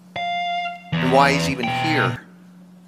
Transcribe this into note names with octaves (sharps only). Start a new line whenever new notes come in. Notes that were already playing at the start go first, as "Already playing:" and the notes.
F5
E2
B2 G5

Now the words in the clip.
and why he's even here.